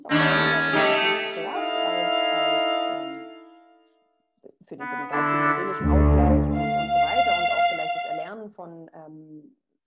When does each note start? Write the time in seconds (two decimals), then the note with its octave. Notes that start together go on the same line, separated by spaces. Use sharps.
0.11 D#2 C#4 D4
0.73 A3 D#4 G4
1.53 D#4 E4 A4 D#5 F5
4.79 B3
5.12 D3 D4 E4 A4 E6
5.82 D2
6.57 F5